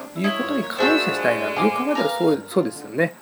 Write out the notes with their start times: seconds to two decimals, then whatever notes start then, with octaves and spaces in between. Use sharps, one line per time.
0.24 E4 C#5 D#5
0.78 A3 A#3 D4 F#4 G#4 C5 E6 G6
1.14 G#3
1.56 F5 G#5 D6 D7
1.95 A#4 F5 A#5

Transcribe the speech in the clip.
いうことに感謝したいなってよく考えたらそうそうですよね。